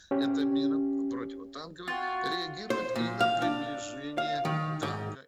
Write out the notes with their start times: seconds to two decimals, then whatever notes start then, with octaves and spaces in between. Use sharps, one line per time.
0.11 C#4 G4
1.88 F4 F#4
2.70 C5
2.96 A#2
3.21 F5
3.42 D4
4.18 F5
4.45 D#3
4.83 G#2